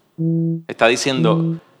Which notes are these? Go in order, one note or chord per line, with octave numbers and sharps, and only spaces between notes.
E3
E3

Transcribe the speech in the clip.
Está diciendo,